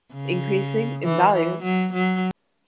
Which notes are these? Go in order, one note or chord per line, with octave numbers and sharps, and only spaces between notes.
C#3
E3
E3
F#3
F#3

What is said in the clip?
increasing in value.